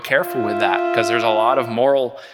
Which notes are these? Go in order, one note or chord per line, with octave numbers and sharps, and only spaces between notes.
F4 E5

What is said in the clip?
careful with that because there's a lot of moral